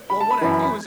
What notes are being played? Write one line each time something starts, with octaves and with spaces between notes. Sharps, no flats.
B5
A5
B5
F#2 E3 B5
B5
B5